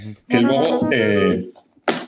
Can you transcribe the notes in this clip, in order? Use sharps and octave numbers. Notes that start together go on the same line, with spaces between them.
B3
C#4
B3
B3
D#4
B4
A#4
G#4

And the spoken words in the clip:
que luego... Eh,